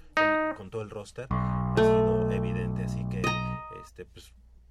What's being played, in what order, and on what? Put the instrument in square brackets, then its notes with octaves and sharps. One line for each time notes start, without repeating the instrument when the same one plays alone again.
[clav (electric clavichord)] D#4
[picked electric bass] B1
[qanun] A3
D#5 A#5